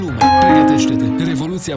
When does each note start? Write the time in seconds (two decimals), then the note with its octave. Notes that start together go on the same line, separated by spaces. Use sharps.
0.21 C4 G#5
0.49 D#4